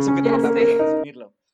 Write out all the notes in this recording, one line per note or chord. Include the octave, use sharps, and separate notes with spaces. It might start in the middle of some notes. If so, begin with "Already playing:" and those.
Already playing: C#3
C#4
A#3
A#3
A#4
D#4